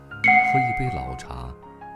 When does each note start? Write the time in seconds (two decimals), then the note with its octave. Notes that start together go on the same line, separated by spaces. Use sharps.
0.24 F#5 C7 C#7